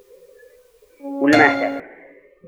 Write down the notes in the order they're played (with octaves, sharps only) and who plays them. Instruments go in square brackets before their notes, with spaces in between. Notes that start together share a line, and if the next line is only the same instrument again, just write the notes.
[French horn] C#4
[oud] F5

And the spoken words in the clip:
ولا ما يحتاج؟